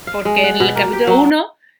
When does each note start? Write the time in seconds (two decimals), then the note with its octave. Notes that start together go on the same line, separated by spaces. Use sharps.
0.07 F5
0.25 G#3
0.44 F#5
0.60 B2
0.76 A#3
0.93 G4
1.07 F#3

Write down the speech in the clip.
Porque en el capítulo 1